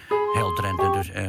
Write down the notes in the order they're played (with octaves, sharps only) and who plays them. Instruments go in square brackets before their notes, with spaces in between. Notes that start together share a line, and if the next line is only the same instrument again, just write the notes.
[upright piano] G#4 [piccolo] B5
[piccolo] C6
[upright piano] G4 [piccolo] C#6